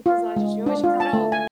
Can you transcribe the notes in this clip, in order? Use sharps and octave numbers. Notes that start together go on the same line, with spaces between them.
F4
G#3
D4
F4
A5
A3
G#5